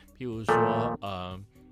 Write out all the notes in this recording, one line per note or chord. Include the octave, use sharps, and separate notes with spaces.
D#2 A#2 F3 A3 A4 A#4